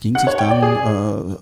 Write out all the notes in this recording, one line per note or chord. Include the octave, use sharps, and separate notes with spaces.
F#5
C#5
G5
D5
G#4